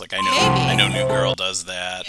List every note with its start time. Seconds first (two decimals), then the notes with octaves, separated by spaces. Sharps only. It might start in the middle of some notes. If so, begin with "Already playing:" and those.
0.19 C6
0.37 C2 A2 F3 E4 F#5
0.94 C5 E5
1.09 C2 A4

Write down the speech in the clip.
Like I know, Maybe. I know, New Girl does that.